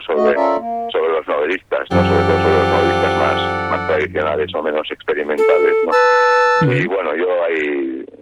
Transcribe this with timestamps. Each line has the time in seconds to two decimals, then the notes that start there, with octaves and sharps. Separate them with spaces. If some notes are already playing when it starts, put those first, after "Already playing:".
0.16 A3 F#4 D#5
0.35 C#4 F4 A4 A#4 D5 E5
0.58 A#3
1.91 F#2 E3 F3 G4 A4 D5 F#5
5.38 A4
5.92 B4 A5 E6